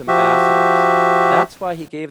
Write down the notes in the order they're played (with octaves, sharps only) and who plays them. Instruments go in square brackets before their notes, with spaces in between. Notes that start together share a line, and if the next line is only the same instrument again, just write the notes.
[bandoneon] F3 F#4 G4 E5